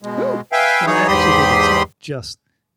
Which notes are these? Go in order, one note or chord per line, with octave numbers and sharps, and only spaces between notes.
B2 G#3
B4 E5 F5 G5 G#5
E3 F#3 D#4 G#4 C#5
E2 G#2 G4 B5 C6 D#6